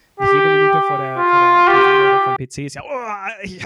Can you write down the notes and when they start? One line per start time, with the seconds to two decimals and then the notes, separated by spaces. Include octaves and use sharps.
0.20 G4
1.18 F4
1.67 G4